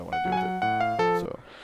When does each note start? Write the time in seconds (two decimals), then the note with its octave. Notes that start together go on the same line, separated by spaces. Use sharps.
0.13 F#5
0.25 F#3
0.32 G#5
0.37 F#5
0.62 A2 F#5
0.80 F5
0.98 F3 A4